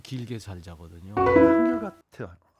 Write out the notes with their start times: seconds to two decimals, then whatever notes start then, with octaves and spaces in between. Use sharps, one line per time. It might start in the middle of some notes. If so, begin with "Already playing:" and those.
1.17 F#4
1.26 B4
1.36 E4